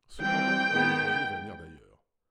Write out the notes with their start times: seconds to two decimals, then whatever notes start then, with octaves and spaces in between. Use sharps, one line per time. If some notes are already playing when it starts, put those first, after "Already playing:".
0.21 E3 G3 C4 G5
0.70 D#3 G#3 B3